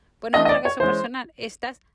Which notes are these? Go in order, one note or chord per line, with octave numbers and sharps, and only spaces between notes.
E3 A3 D4 D#5
D#5
D5
C#5
E3 G#3 C#4 C5